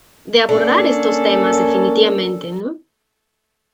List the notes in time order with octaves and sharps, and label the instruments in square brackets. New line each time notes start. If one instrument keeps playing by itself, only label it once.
[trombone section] A#3 C#4 [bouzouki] D4 [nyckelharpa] A4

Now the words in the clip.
de abordar estos temas definitivamente, ¿no?